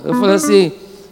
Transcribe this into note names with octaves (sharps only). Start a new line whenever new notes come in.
B3
D#4
D4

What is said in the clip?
Eu falei assim: